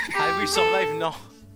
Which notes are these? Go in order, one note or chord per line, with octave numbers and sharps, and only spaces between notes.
G4
A4